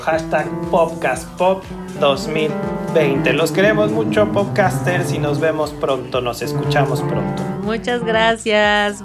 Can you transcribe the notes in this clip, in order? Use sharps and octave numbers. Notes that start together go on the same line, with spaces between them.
E3
F3
E3
F3
F#3
G3
A3
G#3
G3
F3
F3
F3
E3
D#3
D3
D#3
E3
D#3
A#2
A2
G#2
A2
B2
C3
C3
C#3
D3
D3
D#3
D3
D3
C#3
D3
F3
G3
G3
F#3
F3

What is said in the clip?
hashtag PopcastPop 2020. Los queremos mucho, podcasters, y nos vemos pronto, nos escuchamos pronto. Muchas gracias,